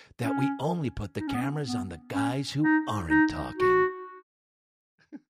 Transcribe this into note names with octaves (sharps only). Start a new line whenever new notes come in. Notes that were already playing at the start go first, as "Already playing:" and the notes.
C#4
D#4
C#4
B3
C#4
B3
C#4
D#4
D#4
F#4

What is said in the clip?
that we only put the cameras on the guys who aren't talking.